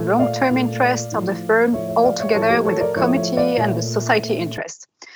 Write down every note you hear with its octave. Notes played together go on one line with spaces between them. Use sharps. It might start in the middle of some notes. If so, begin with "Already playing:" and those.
Already playing: A#2 A3
D5 F5
A#2 A3
A2 F3 A3
A2 F3 A3 C#5 E5
C#5 E5
D5 F5
C#5 E5
A2 F3 A3 A4 C#5
G4 A#4
A4 C#5
A#4 D5
A2 F3 A3 C#5 E5
C#5 E5
D5 F5
A#2 A3 C#5 E5
A#2 A3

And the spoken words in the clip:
long term interest of the firm all together with the committee and the society interest.